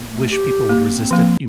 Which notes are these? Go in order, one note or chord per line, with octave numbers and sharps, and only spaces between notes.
A3
G4
A#3
C4
F3 A#3